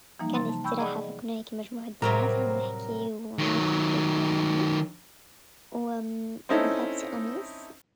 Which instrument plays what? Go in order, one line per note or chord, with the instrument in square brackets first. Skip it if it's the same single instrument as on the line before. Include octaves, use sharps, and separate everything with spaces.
[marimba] E3 F3 G3 A#3 D#4
C3 C6 A6
A5
G5 B5 C#6 E6 G6
G#4 D5 D#5 F#5 B5
D#5
[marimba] A2 [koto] C3 F#3 G3 [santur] A#4 [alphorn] C5
[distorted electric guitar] D#3 F#3
[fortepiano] C4 C#4 D#4 E4 A4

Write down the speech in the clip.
كان استراحة فكنا هيك مجموعة بنات عم نحكي وعم نضحك وهيك عادي يعني. وكنت لابسة قميص